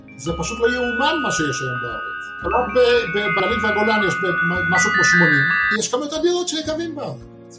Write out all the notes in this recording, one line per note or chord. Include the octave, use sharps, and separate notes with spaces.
D7
D#6 F#7
E7
F#6
F#7
D#6 F7
G6
D#6
G6
C#6 E7
D7
F#6 D#7
C#7
D#6 C7
F#6
D6
F#6
D#6 B6
A6
G6 G#6
G6
D6 G#6